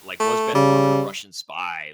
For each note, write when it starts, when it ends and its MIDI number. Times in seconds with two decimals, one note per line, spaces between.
0.20 0.53 57
0.55 1.03 49
0.55 1.07 55